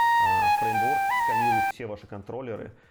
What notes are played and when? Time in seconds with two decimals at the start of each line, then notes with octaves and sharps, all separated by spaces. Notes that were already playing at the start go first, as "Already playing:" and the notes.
Already playing: A#5
0.26 A5
0.42 G#5
0.57 G#5
0.74 G5
1.11 B5
1.20 A#5
1.32 A5
1.41 G#5
1.52 G5